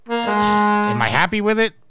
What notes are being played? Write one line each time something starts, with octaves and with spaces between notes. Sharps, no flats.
A#3
G#3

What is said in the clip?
Am I happy with it?